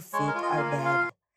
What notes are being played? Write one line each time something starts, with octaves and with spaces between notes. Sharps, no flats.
G#3 C#5
A#4
F4
D#5
G#5
A#3 F5
G#5
F4
F5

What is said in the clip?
feet are bad.